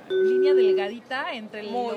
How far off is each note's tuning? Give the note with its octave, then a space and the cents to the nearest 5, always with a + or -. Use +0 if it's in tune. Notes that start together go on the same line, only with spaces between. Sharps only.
F#4 +30